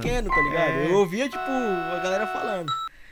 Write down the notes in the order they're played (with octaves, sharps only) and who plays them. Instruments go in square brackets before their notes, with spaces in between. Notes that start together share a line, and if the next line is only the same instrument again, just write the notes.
[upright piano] C6 B6
[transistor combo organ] F#4 E5
[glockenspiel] E6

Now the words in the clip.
pequeno, tá ligado? É. Eu ouvia, tipo, a galera falando.